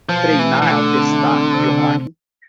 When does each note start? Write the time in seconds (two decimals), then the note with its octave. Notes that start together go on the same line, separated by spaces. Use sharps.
0.09 B2 F3
0.29 A3
0.39 E3
0.50 B2
0.62 E3
0.70 D3 A3
0.92 C4
1.12 E3
1.33 C4
1.54 C3
1.74 C4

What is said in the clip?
treinar, ao testar biohacking.